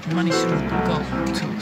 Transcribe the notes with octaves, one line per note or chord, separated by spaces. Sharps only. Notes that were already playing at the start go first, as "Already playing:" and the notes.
E3
B3 F#4 A4 C5
C2
B2 F#3 A3
C2
C3 E3